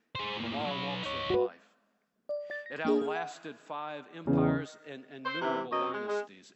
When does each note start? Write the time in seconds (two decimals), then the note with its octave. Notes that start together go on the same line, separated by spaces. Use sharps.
0.15 G#4 C5
0.36 A2 A#3
0.66 F#3 B4
1.03 D#4 C#5
1.30 F#4 B4
2.29 D5
2.50 D5 A6
2.66 A#6
2.85 A#3 D4 G#4
3.02 G#4
3.16 F#5
4.27 E2 C#3
5.25 C5
5.41 C3 E3
5.71 F#2 B2 C#5 D#5
5.93 G#3
6.08 G#3